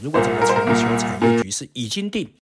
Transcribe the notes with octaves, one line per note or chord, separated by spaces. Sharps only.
C2 A#2 A#3 C5
A#4
C5
A#4
C2 A#2 A#3
A#2 A#3